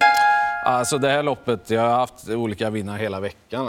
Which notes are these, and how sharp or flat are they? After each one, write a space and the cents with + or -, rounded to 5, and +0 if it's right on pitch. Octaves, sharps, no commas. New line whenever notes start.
F5 +5 G#5 +0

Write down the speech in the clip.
Alltså det här loppet, jag har haft olika vinnare hela veckan.